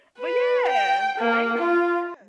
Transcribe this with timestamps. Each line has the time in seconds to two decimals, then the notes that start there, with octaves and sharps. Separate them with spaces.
0.19 B4
0.67 G5
1.18 A#3
1.58 F4